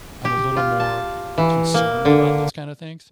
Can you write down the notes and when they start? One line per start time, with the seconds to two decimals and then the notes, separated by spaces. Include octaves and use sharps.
0.25 G4
0.57 F4
0.80 A5
1.38 E3
1.74 A#3
2.05 D3